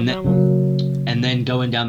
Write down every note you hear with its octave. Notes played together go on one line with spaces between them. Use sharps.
C#3 F#3 A#3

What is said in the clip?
on that- that one. and then going down